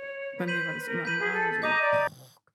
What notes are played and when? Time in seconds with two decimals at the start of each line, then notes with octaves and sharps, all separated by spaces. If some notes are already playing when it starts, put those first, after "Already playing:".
Already playing: C#5
0.37 B4
0.47 C5 G6 B6 D#7 F#7
0.66 B4
0.85 A#4
1.05 B4 G6 B6 D#7 F#7
1.19 G#4
1.33 A4
1.62 D#5 A#5 D6 G6
1.81 D5